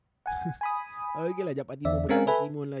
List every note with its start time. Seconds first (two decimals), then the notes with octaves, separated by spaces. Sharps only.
0.26 F#5 G#5
0.61 G#5 B5 D#6
1.85 E2 D5 E5
2.09 G#3 C4 C#4 A#4 F5 G#5
2.27 A4 B4 E5 G#5 B5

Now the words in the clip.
Okey lah, Jakpa Timun pun Jakpa Timun lah.